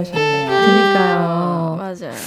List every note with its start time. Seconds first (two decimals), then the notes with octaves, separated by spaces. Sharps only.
0.14 A4
0.49 G4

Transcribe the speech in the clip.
하셨네요. 그니까요. 아, 맞아요.